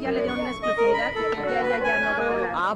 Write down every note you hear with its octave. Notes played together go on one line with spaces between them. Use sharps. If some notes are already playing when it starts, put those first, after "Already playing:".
F#2
C#6
D#5
A#4
B5
A4
D3
F#4
B4
G#5
A#3